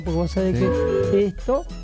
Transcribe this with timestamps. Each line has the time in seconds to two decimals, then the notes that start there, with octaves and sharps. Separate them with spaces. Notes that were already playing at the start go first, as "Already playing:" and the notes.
Already playing: E3
0.61 E3 B3 D4 B4
0.76 A4
0.89 G4 B4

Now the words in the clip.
Porque vos sabés Sí. que esto